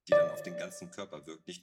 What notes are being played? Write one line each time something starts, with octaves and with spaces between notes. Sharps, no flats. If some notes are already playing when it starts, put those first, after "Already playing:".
D5